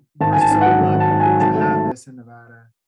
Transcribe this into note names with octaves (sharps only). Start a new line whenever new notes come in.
G#1 A5
G#5
G#1 A5
G#2
F#5
F#3
G#1
G#1
A5
G#2
G#5
F#3
G#1 A5
A3
A5